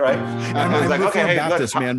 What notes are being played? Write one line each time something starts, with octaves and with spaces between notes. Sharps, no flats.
A#2 G3
A#2
A#2
F3 C4